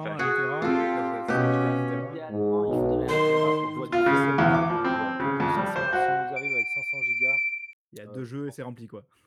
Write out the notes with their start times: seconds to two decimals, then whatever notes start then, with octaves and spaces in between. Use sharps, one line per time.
0.19 F#4 G#4
0.62 C4 F4 G4 A4
1.28 B2 C#4 G4
2.30 G#2
2.68 B1
3.09 D#3 C6
3.92 F4
4.06 C#3
4.38 E2
4.54 D6
4.69 F3
4.84 C4
5.20 C#3
5.40 F2
5.57 G3
5.76 C5
5.93 F#4
6.36 D7